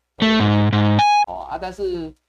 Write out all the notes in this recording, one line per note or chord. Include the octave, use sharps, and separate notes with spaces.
A3
G#2
G#2
G#5